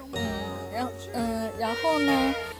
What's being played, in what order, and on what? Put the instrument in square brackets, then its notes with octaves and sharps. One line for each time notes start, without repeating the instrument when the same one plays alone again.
[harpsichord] F#2 A#5
[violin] A#4
[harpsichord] D#5 F5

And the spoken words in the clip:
嗯，然后嗯，然后呢，